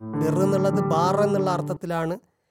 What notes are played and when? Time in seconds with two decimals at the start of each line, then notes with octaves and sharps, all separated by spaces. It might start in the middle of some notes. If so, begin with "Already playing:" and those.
Already playing: A2
0.13 D3
0.43 G3
0.73 G3
1.04 G3
1.34 D3